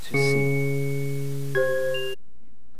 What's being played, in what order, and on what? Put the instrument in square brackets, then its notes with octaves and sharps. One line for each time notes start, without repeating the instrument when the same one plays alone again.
[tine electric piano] C#3 [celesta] C#7
[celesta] G4 C5 [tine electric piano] G#6
[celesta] F7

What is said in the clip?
to sea.